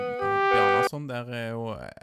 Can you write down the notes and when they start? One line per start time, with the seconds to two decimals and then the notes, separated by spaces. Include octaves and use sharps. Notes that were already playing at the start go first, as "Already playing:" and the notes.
Already playing: B3
0.21 G4
0.51 B3